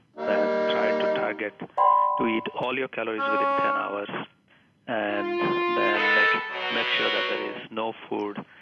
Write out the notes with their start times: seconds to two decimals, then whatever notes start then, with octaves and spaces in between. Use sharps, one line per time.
0.16 G3 A#3 D#4
1.77 D5 F#5 G5 B5 C6
3.19 C#4
5.10 F4
5.93 D#3 G#3 B3 A4
6.51 B2 F#3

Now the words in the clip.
Then try to target to eat all your calories within 10 hours, and then make make sure that there is no food